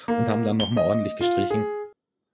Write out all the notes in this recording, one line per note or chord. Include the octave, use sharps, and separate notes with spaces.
A#3
G7
D#5
F4
G#4